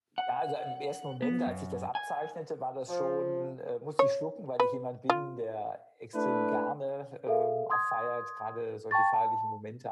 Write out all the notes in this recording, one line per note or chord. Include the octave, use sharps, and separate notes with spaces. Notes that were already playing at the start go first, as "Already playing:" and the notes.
F#5
B3
F#2
G#5
F3
C#5
B4
F4
A3 D4 E4 B4
G#4 A4 E5 F5
C6 D#6 G#6
G5 A5 C#6 A6
A5